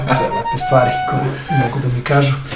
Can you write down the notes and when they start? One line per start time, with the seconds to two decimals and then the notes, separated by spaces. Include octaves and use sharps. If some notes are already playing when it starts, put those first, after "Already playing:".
0.16 A#5
0.30 A#5
0.44 A#5
0.60 F#5
1.49 G5